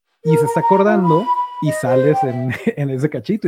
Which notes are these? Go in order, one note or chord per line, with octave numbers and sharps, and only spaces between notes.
A#4
A#5
A#5
F4
B5
B5
D#5
C5
G5
E5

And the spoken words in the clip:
Y se está acordando y sales en, en ese cachito.